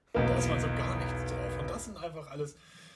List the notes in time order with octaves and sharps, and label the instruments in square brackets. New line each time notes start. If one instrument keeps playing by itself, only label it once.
[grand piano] B1 E2 A#3